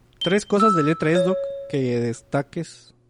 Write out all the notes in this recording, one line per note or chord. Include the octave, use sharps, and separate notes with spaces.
G7
E6
C#5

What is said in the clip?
Tres cosas del E3, Doc, que destaques